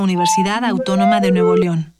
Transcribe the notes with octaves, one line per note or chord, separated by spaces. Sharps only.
A5
B3
C5
F5
B4
A4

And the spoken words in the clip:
Universidad Autónoma de Nuevo León.